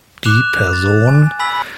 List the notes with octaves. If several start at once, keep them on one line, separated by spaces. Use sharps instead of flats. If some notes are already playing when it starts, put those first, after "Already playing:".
D6 F#6 E7 F7
A6
G#5
G#5 B5 E6 B6 F#7